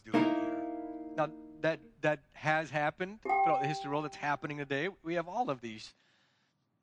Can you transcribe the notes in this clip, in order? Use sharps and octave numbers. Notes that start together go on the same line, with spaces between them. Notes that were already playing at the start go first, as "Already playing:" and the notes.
A#3 D#4 E4 A#4
G4 G5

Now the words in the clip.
doing here. Now, that, that has happened throughout the history of the world. It's happening today. We have all of these